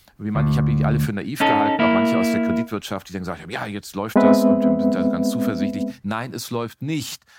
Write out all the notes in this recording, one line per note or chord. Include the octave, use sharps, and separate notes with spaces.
D2
C#4 D#4 A4
A#3 E4
G#3 B3 C4 B4 E5